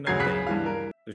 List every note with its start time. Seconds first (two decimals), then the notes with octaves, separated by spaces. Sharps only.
0.06 D2 C#3 F#3 G#6 C7
0.19 D1 C#3 B5 F#6 B6
0.47 G2 E3 F5
0.66 A#4